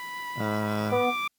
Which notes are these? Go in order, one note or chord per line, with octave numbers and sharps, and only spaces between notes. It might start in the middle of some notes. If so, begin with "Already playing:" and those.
Already playing: B5
B3 D6